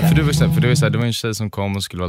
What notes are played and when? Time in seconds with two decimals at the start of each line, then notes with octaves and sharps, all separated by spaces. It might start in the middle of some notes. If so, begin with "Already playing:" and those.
0.02 E3
0.13 C#2 D3
0.37 E3
0.50 C#3
0.62 D3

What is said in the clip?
för, här- för var så här, det var en tjej som kom och skulle vara